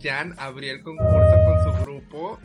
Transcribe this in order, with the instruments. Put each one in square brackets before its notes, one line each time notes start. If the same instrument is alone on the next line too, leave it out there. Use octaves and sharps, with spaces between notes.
[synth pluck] A1 E2 G2 [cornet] D#5